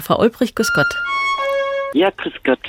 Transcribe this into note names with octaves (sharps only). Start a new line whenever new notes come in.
F6
C#6
C#5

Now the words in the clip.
Frau Ulbrich, grüß Gott. Ja, grüß Gott.